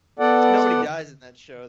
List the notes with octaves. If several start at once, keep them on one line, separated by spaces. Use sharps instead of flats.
B3 A4 D5 F#5